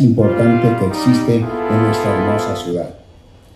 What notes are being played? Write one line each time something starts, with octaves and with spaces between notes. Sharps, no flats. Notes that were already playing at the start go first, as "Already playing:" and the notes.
A#2 G3 F4
G3 D#4
B3 E4 F4 G#4 A4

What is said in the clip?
importante que existe en nuestra hermosa ciudad.